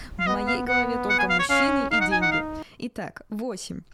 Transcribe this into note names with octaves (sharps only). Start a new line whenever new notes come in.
F5
B3 D#5
F5
B3 F#5
F#5
G#5
F5
C#5
C#4 F5
D#4 F5
F#5
G#5
F#5
F5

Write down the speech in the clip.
В моей голове только мужчины и деньги. Итак, 8.